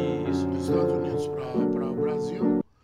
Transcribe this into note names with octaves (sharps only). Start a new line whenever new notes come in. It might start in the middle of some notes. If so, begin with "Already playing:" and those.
Already playing: F#2 D3 F3
F#2
D3 F3
D3
F#3 A#3 D4
D3
F#3 A#3 D4